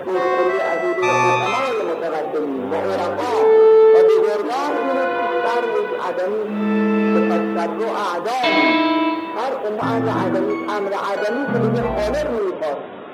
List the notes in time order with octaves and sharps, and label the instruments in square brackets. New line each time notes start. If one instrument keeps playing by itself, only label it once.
[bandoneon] F#4 C5
E5
B2 A5 D6 D#6
C6 D#6 E6
[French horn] F3
G2
A4
[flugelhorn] F4 [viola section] B4
[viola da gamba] G#3 E4 A4
[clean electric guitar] D#4 E4
[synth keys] A#2 E3 C4 A6
F#3 G3 B3 E4
C#6 C#7
B4 E5 G#5 F#6
C3 F3 G#3 A#3 B3
A#1 F3 E5 G5 A5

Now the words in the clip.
طور کلی عقیده حکمای متقدمین و عرفا و بزرگان این سر عدمی که فشر رو اعدامون. هر امر عدمی امر عدمی که دیگه خالق می‌خواد